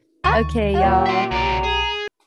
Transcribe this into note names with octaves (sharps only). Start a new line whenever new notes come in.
D2 D#3 C#6 A6 D#7
A#2 A#3 C#5
E5 C6
B1 C#3 D5 A#5
G#4